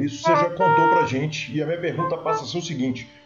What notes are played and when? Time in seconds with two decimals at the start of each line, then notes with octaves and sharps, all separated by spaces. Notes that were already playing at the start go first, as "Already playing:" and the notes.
0.25 E4
0.34 D4
0.61 A#4
1.99 C5
2.27 A4